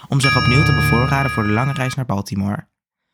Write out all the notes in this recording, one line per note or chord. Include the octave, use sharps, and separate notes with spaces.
D#2 A2 D3 D#6 G#6 D7